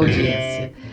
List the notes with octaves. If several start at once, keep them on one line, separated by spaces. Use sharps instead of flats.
G#2
B2
F2
A#2
C3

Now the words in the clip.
audiência.